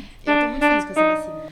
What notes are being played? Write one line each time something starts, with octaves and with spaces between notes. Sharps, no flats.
D4
D4
D#4